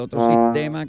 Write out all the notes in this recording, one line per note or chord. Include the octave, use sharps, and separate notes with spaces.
A#2